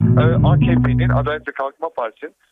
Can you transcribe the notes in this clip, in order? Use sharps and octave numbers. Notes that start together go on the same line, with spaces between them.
A1 B2
B1 G2 D3
B1 B3